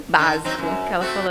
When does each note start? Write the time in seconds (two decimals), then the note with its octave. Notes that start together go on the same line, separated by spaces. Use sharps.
0.18 D3 D#4
0.44 F#3 C4 D#4
0.58 F#2
1.01 A3 C4 F#4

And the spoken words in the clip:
básico que ela falou